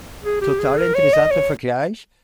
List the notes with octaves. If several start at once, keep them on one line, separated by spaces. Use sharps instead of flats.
G#4
G4
G#4
A#4
C#5
D#5
C#5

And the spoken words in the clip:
Total interessanter Vergleich,